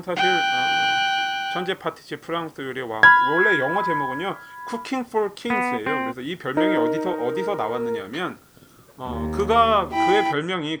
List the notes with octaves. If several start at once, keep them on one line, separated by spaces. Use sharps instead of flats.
G5 F#6
B5 F6 G#6
B3
C4
D#4 A#4
D#2
E4 G5 B5